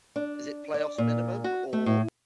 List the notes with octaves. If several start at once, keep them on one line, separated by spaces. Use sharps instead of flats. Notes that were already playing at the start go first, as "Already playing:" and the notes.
D4
D5
A#2
F#4
A3
A2